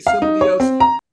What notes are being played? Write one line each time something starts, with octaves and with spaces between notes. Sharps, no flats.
F5
D#4
C#5
C4
A#5